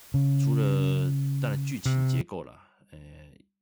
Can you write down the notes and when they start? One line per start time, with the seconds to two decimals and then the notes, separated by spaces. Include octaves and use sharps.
0.14 C#3
1.86 C3